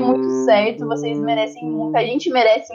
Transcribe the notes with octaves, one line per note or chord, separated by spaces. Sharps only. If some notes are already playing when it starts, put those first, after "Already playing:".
Already playing: C3
D3
D#3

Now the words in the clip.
muito certo. Vocês merecem muito, a gente merece